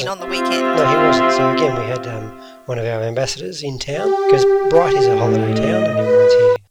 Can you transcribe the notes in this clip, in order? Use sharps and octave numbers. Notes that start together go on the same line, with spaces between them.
C4 F4 G4 E5
G4
G4
A2
D#5
B4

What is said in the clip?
I mean, on the weekend. No, he wasn't. So again, we had um, one of our ambassadors in town because Bright is a holiday town and everyone's here